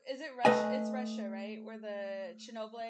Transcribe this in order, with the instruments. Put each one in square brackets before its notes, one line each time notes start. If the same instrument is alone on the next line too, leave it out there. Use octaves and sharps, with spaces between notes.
[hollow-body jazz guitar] A3 B4 D#5 G#5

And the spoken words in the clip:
Is it Russia? It's Russia, right? Where the Chernobyl.